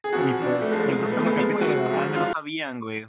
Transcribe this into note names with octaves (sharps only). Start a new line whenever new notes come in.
G#4
F2 F3 F#4
D4
A3
G#2 F3 G#3
A3
B3
A3
F2 F3 G#3
F#4
G#2 F3
F4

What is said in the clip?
Y pues con después del capítulo de Adán, no sabían, güey.